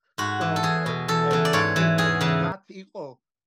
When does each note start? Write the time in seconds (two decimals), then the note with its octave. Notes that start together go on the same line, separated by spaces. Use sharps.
0.18 G#2 F#4
0.41 E3
0.56 A4
0.63 E2 G#4
0.86 B2
1.08 E2 A4
1.31 C#3 E3
1.45 D5
1.53 G#2 C#5
1.76 E3
1.98 E2 G#4
2.21 C#3 E3